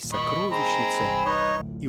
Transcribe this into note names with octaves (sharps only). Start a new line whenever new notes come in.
D#5 B5 C#6
G#3 C4 G#5 A#5 B5
D#4 B4 C#5 D#5